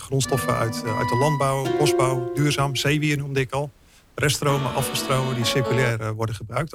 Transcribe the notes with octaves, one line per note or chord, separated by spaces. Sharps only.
D#3 A#3 B3 D5
B5
F4 F#4 C5
F#3 A3 A#3 D4 E5
B3 F#4
E4 D5
C#4
C#3 A3 A4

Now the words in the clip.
Grondstoffen uit, uit de landbouw, bosbouw, duurzaam, zeewier noemde ik al reststromen, afvalstromen die circulair eh, worden gebruikt.